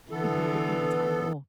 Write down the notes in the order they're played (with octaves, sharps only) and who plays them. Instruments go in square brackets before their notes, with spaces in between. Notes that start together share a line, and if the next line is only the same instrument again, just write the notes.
[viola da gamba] D3 E3 [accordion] B3 A4